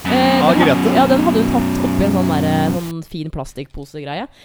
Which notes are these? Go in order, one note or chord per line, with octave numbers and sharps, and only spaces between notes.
F#2 B2